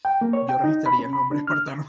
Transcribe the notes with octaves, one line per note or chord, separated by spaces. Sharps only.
G5
A#3
C#5
G5
D#4
B5
C#4
B5
D4
F6